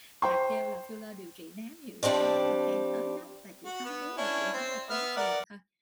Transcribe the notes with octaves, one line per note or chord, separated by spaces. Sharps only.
C5 G5 C6
F3 G3 G#3 C4 D4
F#4
B3
C#4 D4 E4
C4
B3 E5 F6
A#4 D5 F#5